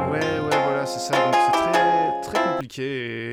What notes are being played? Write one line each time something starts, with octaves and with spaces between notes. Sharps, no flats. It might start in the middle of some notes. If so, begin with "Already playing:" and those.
Already playing: C#3 F3 G#3 C4
F4
C#3 F3 G#3 C4 F4
C#3 F3 G#3 C4 F4
F4 G#4
E4 G4
C#3 F3 G#3 G#4
F3 C4 E4